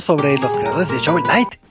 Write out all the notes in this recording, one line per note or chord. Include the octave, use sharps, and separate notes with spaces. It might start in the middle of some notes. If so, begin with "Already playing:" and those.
A#2 G4
A#3
G#4
G3
A#4
A#2
A#2 A#4
A#3 B4
G3 B4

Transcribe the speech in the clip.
sobre los creadores de Shovel Knight.